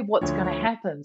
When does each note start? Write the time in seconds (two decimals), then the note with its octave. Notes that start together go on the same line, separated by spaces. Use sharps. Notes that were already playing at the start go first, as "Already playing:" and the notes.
0.21 D2 D3 F3 C#5
0.45 C#5